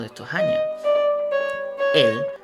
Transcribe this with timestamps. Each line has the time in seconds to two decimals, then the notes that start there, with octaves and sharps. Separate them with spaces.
0.39 D#5
0.85 D5
1.32 C#5
1.78 C#5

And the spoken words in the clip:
de estos años. Él